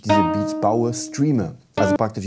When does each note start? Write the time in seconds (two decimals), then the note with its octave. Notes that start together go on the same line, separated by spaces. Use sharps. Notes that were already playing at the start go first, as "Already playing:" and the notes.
0.09 D#4
1.78 D4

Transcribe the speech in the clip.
diese Beats baue, streame. Also praktisch,